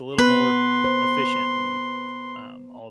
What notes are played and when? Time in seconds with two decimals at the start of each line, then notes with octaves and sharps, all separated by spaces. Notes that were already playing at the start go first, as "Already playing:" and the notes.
0.18 B3 B4 C6
0.84 C5